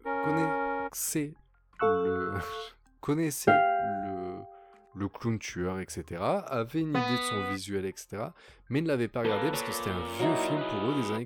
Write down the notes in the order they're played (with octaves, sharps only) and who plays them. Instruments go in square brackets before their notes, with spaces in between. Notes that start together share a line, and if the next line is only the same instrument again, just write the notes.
[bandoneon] C#4 A#4
[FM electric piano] A4 F5 C#6 E6 F#6
[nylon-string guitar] G4 F5
[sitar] B3
[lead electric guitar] B1 A#3 [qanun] A4 B4
[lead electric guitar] A#2 [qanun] C#5 B5
[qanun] F#3 D#4 E4
[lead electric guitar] G#4 B4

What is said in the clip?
connaissait le, connaissait le, le clown tueur, etc. Avait une idée de son visuel, etc. Mais ne l'avait pas regardé parce que c'était un vieux film pour eux des années